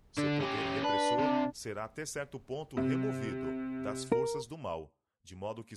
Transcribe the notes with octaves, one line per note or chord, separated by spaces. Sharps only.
D3 D4
C#4 G4
D4 B4
C3
C3
A#4